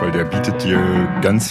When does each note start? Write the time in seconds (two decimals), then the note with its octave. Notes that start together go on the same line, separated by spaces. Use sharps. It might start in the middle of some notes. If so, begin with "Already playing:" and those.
Already playing: C#2 B4 D5
0.13 B3
0.33 B2
0.54 B3
0.75 C#2
0.95 F#3
1.16 F#3